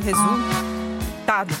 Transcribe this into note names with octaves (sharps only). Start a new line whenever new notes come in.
G#3 D6
D2